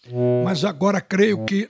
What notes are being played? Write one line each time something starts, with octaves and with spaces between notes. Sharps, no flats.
B2
A2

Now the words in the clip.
mas agora creio que